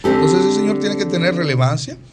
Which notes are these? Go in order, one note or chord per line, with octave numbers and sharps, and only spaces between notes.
D3 C4 G4 A4